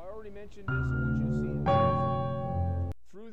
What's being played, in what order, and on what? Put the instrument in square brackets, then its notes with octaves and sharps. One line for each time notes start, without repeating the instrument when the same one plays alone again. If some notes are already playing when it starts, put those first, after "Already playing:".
[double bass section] D2 [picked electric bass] C3 [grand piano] F6
[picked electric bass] G2 C3 F3 [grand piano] C#5 G5
[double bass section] F2